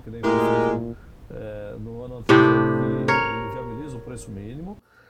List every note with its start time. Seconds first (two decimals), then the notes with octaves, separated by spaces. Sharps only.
0.24 A#2 G#3 A3 E4 G4 A#4
2.29 A2 C3 D4 G4
3.08 A#4 C#5